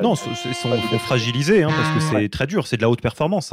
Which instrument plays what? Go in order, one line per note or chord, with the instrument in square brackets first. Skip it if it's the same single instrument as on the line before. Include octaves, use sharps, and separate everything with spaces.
[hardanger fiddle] F4 C6
[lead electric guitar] D#3 [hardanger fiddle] C#5